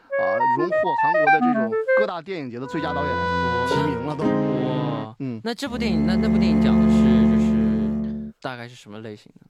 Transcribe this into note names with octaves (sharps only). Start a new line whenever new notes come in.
C#5
A#5
F4
D#5
A#5
A5
D#5
G5
B3
A3
A4
C5
F2 B4
A#4
D3 G#3 C4 D#4
D2 F3